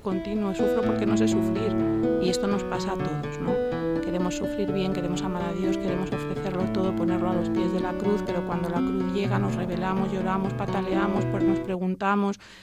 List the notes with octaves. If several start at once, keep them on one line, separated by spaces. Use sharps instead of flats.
E4
E4
B3
A2
A2
F#3
A2
D2
B3
B3
F#3
F#3
D3
D3
B3
E3
D4
D4
D4
D3
D4
G3
G3
E4
D3
D3
D3
A2
A2
A2
E3
F#3
D4
F#3
F#3
F#3
C4
F#3
B2
D2
D2
D2
D2
B2
F#3
E4
B2
E4